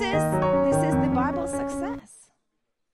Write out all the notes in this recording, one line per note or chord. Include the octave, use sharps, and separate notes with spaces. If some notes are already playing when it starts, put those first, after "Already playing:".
Already playing: A#3
D#3 D#5
F#3
C#5
C#4
D#3
F2
C#4
C#4
C#4
C#4